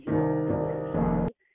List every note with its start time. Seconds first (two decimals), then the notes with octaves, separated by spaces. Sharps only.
0.07 C2 C3 D#3
0.49 C2 C3 D#3
0.94 F1 D#2 C#3 G#3